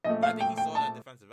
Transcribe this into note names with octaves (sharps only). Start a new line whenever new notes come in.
A#1 A#2 A3 D#5
F5
G5
G5
A5